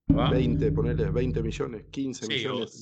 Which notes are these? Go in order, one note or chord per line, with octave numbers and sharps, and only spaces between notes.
F#1 D#2 C#4 D4